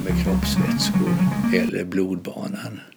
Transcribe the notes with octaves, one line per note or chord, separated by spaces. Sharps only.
C#2 F3
C#2 F#3
C#3 G#3
C#3 F#3
A#3
C#3 G#3
C#3 F#3
C#3 F3
F#3
C#3 G#3
A#3